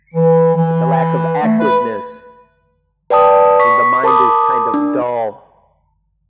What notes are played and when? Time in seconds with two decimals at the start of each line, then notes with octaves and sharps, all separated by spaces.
0.14 E3
0.55 E3
1.43 A3
1.60 B4
3.10 B4 D5 G5 A5 D#6
3.59 C#6 B6
4.03 A#4 A5 B5 D6 D#6
4.74 D4